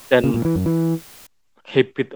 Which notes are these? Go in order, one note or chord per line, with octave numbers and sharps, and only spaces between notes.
C#3
A#2
E3
F#2
E3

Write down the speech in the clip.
dan habit